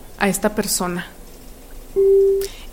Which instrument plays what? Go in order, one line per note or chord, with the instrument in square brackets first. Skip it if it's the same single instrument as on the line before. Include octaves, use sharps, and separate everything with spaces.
[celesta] G4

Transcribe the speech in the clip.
a esta persona.